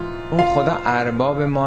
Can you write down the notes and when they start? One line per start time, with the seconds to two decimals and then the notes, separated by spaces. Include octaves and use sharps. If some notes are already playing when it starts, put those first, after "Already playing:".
Already playing: G#2 E3 F4
0.39 F4 F5